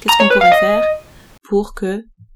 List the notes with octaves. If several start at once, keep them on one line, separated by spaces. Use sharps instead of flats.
A#5
C#5
B4
F5
D#5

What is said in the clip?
Qu'est-ce qu'on pourrait faire pour que